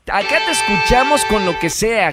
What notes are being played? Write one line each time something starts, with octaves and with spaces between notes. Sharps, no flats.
G4 A4 A5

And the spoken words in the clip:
Acá te escuchamos con lo que sea.